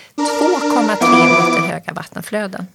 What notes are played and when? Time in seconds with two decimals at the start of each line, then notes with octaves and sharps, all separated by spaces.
0.18 D4 A#4
1.00 F3 B3 E4 D6